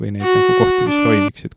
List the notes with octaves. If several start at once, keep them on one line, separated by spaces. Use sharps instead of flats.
F#4
D4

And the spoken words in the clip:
või neid nagu kohti, mis toimiksid,